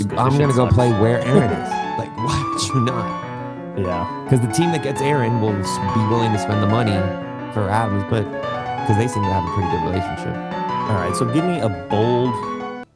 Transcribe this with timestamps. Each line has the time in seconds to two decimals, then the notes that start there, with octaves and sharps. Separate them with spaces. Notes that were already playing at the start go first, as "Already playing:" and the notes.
Already playing: D3
0.09 B2
0.27 B3
0.44 F#3 C#6
0.62 A2
0.79 A3 G#5
0.90 D5
0.96 F3
1.02 C#5
1.13 B3 C#5
1.25 D5
1.31 B3
1.37 F5
1.48 F#3 F#5
1.60 F#5
1.65 A3
1.71 G#5
1.83 D3 A5
2.01 D3
2.18 A2 B5
2.29 C#6
2.35 A2
2.41 D6
2.52 D3 C#6
2.70 D3 D6
2.87 F3 C#6
2.99 C#6
3.04 D4
3.10 C#6
3.22 B2
3.39 C#4
3.57 F3
3.74 B3
3.85 C#6
3.91 D4 B5
4.09 C#3
4.26 A3 F#5
4.43 A2
4.50 F#5
4.61 D3 G#5
4.79 G#3
4.96 B2 A5
5.13 B2
5.31 C#4
5.48 F#3
5.65 B2 B5
5.77 A5
5.82 B2
5.88 C#6
6.00 A2 B5
6.11 A5
6.18 F#3
6.23 G#5
6.34 C#4 F5
6.52 F3 D5
6.69 C#4 F5
6.78 F#5
6.87 F3 F5
6.95 C#5
7.04 C#4
7.22 B2
7.39 D4
7.56 B3
7.74 B3 D5
7.91 D4
8.08 C#3
8.26 A3
8.33 C#5
8.43 B2 D5
8.54 F#5
8.61 B2
8.66 F#5
8.78 C#3 G#5
8.89 G#5
8.95 B3
9.13 B3 B5
9.23 A5
9.29 D3 B5
9.47 G#3 C#6
9.62 D3 G#5
9.70 A5
9.82 D4
9.93 F5
9.99 D4
10.05 F#5
10.17 F3
10.34 D4
10.51 F#3 A5
10.69 B2 B5
10.80 C#6
10.86 G#3 B5
10.98 C#6
11.03 F3
11.09 D6
11.21 D3
11.28 D5
11.38 D3 F5
11.55 C#3 F5
11.73 C#4
11.90 F#3 G#5
12.02 A5
12.08 B2
12.25 G#3 B5
12.43 B3 C#6
12.60 B3 F#5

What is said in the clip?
I'm gonna go sucks. play where Aaron is. Like, why would you not? Yeah. Because the team that gets Aaron will be willing to spend the money for Adams, but because they seem to have a pretty good relationship. All right. So give me a bold